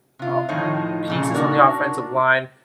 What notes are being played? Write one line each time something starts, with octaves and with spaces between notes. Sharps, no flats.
C3 F4
A2 D#3 F3 D#4 C#5 D#5
F2 A#2 C#3
D4 D#4 F#4 A#4 D5